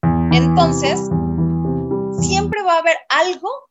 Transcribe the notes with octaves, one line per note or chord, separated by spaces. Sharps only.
E2
E3
C3
G3
E2
E3
C3
G3
E2